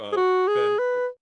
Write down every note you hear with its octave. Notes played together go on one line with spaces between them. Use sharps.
G#4
F#4
G#4
B4